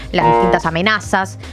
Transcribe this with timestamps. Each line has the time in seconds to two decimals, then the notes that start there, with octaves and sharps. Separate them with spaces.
0.21 A#2 A#5